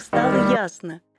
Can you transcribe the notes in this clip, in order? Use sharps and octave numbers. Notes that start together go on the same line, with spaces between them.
D#3 G3
G3